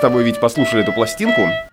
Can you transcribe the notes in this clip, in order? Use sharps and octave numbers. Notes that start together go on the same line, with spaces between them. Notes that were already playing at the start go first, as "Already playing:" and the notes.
Already playing: D5
E5
E5